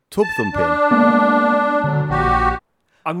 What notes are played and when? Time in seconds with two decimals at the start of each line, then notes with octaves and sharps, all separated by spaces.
0.22 A5
0.53 D4
0.91 G#3 A#3 B3
1.84 D3 F#3
2.10 A#1 F#4 G4